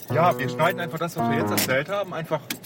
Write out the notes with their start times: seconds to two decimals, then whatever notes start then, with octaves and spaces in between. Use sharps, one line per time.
0.10 B2 B3
1.18 A#2 A#3
1.40 G#2 G#3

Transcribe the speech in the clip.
Ja, wir schneiden einfach das, was wir jetzt erzählt haben, einfach